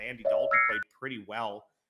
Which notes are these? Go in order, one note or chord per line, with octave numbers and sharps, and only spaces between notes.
C#5 D#5 E5
E6 F6 G#6 A#6 C7 C#7
F#6 A6